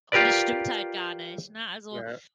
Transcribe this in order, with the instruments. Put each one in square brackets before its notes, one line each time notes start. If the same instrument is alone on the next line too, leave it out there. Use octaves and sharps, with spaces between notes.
[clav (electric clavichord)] F4 G4 A#4 B4 D5